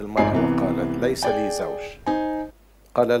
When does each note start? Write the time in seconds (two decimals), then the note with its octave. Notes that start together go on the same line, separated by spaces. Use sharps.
0.17 A#1 G#2 D#4 D5 G#5 C7
0.32 C2 C3 E3 B3
1.23 G#4 D5 G5
2.06 D#4 C5 G#5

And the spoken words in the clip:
المرأة وقالت ليس لي زوج. قال